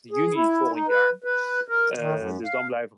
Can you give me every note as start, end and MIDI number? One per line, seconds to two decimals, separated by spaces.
0.11 0.33 68
0.35 0.71 64
0.73 0.87 63
0.88 1.10 71
1.24 1.60 71
1.68 1.89 70
1.99 2.14 51
2.15 2.37 42
2.45 2.68 77